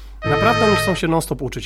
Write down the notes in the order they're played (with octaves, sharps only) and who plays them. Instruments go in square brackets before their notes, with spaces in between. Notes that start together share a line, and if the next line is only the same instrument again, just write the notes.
[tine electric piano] G#1 A2 [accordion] A4 G6 [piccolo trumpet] D#5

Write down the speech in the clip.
Naprawdę oni chcą się non-stop uczyć.